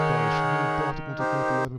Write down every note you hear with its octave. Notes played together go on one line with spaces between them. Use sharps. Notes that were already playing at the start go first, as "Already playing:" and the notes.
Already playing: D#3 D#4 G#4 C#5 F#5
D#4 G4 C5